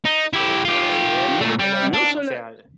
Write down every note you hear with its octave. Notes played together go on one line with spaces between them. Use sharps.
D#4
E4 G4
F4 G4
A#2 A3
G3
D4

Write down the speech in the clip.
Eso se agradece. Sí, ¿no? es, es- es la verdad. No solo- o sea,